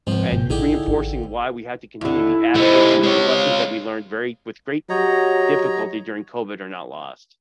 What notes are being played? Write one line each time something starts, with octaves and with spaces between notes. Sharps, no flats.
C#2 G#2 F3 G#3 C4
G#1 G#2 B2 G5
A#1 D3 D#4 E4 G4 G#4
A1
D#2 D3 E4
C3 A3 D#4
G#3 C#5
F5
F#3 G4 C#5 D#5 F#5 A#5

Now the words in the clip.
and reinforcing why we have to continue to be advocates so that the lessons that we learned very with great difficulty during COVID are not lost.